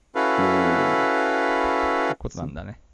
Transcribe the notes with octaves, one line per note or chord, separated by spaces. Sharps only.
C#4 E4 F#4 A4 B4 F5